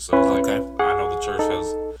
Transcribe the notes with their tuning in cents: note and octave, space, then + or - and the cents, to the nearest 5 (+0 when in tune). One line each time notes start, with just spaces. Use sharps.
C#4 -20 E4 +40 B4 +0
G#4 +0 F#5 -25 C#6 +35
D#4 -10 A4 +0